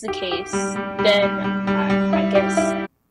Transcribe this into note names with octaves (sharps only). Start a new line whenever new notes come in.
G4
G4
G3
G3
G3
G3
G3
G3
G3
E4
G4
E4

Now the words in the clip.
the case, then I, I guess